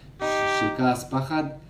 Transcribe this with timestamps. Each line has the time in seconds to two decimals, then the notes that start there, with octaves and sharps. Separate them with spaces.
0.22 D#4 G4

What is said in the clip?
של כעס, פחד,